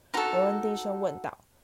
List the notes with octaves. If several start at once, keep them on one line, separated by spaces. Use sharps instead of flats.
D#4 F#4 A4 A#5